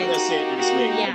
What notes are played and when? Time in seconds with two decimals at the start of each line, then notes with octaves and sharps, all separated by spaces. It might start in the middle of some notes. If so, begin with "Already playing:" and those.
Already playing: A#3 D#4 F#4 G4
0.58 F#4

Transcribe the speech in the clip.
We're going to see it next week. Yeah.